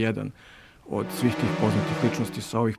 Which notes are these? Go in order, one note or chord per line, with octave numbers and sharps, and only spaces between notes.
D#3 E3 F#3 D4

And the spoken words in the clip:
jedan od svih tih poznatih ličnosti sa ovih